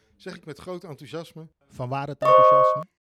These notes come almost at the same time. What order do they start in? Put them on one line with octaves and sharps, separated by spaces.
D#5 C#6 C5